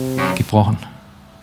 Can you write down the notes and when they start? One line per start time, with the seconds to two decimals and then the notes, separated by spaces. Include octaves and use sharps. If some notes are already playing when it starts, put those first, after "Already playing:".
Already playing: C3
0.18 F#2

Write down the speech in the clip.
gebrochen.